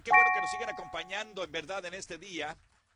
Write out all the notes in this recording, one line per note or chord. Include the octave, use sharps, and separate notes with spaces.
F#5 G#5 C#6 A#6 D7